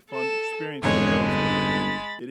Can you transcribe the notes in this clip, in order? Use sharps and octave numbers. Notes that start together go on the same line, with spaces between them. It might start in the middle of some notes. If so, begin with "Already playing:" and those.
A4 E7
E1 F2 G#2 D3 G#3 C#5
G1 B5 A6